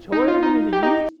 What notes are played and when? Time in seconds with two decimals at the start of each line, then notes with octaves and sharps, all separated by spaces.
0.12 D#4
0.28 F4
0.43 D#4
0.73 G4
0.83 D#4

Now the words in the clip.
저와 여러분이 이제 이,